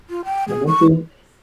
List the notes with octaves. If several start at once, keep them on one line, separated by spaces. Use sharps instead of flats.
F4
G5
G#4
C#6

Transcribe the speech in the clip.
Para manter.